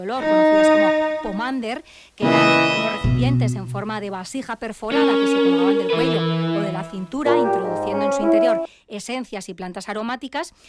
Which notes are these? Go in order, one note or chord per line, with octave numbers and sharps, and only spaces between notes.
D#4
A#2 C#3 E3 A#3 D#5 E5
B2
C#4 A#4
E3 B4
A#2
G4
G#2
C#4
E4